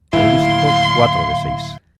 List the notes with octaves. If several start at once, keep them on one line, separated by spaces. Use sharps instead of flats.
D1 D#2 E4 F5 C6